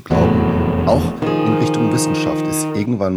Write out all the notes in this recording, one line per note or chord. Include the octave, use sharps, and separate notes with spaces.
F1 E2 A2 F#3 F#4
D#3 F3 G#4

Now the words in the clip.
glauben, auch in Richtung Wissenschaft ist irgendwann